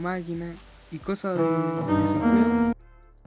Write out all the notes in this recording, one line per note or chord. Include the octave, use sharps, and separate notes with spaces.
E3
G2 D#4
E2 A#3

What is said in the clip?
máquina y cosa del desempleo,